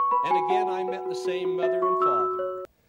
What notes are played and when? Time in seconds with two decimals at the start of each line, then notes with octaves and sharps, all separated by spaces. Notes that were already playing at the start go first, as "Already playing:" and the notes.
Already playing: B4 C#6
0.11 B4 B5
0.30 F#4 G#5
0.50 F#4 F#5
0.68 F#4
0.88 B4
1.06 F#4
1.25 F#4
1.45 F#4
1.63 F#4 E5
1.82 F#4 C#6
2.00 F#4 E6
2.19 F#4
2.39 C#5